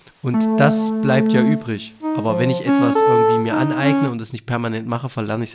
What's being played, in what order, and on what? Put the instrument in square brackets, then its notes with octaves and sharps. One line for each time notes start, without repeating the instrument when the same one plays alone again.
[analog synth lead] A3
[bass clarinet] D#4
F3
C#4
A4
D#4
C#4